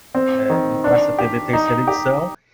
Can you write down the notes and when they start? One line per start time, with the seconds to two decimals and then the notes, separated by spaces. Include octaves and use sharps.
0.15 C4
0.50 D#3
0.84 D4
1.18 G4
1.53 D#4
1.87 G4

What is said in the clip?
é, no Praça TV terceira edição,